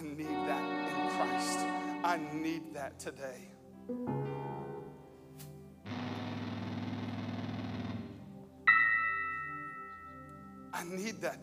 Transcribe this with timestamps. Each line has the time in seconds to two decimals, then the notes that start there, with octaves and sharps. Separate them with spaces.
0.25 F#3 A#3 D4 F#4
3.89 B3
4.07 C#2
5.86 G#2 B2
8.67 E6 A#6 B6